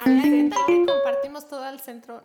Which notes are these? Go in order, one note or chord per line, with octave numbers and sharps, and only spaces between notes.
C4
D4
B5
F4
C#5